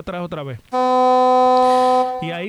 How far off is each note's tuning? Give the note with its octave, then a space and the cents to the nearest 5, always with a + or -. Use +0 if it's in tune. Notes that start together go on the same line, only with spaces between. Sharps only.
B3 +45